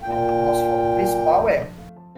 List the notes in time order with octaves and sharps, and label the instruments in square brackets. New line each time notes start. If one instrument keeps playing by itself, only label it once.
[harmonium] A#2 G5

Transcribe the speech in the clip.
O nosso foco principal é